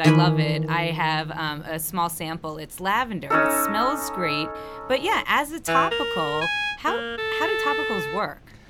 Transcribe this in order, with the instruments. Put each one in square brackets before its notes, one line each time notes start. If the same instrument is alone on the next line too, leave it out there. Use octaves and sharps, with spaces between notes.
[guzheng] D#3 E3 G#5 B5
[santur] C#4 D#4 A4
[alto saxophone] E3
A#4
G#5
A#3
A4